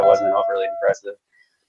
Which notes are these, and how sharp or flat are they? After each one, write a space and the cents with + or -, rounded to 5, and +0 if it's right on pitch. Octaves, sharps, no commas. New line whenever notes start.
E5 +40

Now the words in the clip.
It wasn't overly impressive.